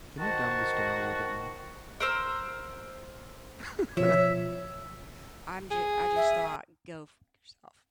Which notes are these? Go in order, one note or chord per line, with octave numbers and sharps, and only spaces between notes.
D#3 F#4 C5 A5
A#4 C5 E6
B2 F3 C#5 E5
G#4
E5